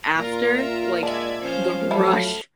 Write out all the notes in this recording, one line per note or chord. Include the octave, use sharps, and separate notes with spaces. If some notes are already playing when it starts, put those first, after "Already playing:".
A#2 F4 A#4 A#5
E5
G#3 D4 D5 E5 G#6
F3 C#4 C5 F5
F#3 A3 E4